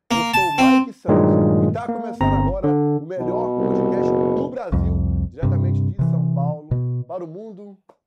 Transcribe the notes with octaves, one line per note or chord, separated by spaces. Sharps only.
A#3
A5
C4
G2 A#2 D#3 F#3 G#3
A#3
G1 C4 A#5
D3
B1 B2
C2
F#1
C2 F2
G2 C3
C3 E3
B2